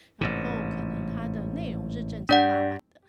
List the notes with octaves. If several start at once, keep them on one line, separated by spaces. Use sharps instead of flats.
A1 G#2 C3
G2 D4 D5 F#5